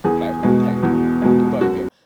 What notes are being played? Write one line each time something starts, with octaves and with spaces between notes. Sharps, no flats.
E2 G#4
B2 G#3
E2
B2 G#3
F#2 F#4